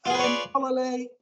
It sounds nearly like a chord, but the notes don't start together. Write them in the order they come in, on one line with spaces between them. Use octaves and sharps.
F4 G#4 B4 C#5 D5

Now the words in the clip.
um, allerlei